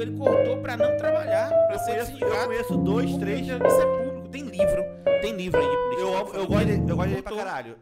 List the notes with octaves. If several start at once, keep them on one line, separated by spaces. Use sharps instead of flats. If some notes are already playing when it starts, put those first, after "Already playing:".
Already playing: G#2 D#3
C5
C#5
D5
D#5
E5
E5
F5
B4
F2 C#3 F3
B4
C5
D5
C#5
B4
E1 D#2 D3 F3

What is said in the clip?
Ele cortou pra não trabalhar, pra Eu ser conheço- eu conheço dois, três- Deus, Isso é público. Tem livro. Tem livro aí de política. Eu, amo- eu falando gosto, de, eu gosto dele pra caralho.